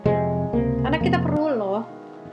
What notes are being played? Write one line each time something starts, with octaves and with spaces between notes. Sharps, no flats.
F2 C3 G#3
C#2 C3 A#3
F2 C3 A#3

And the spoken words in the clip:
karena kita perlu loh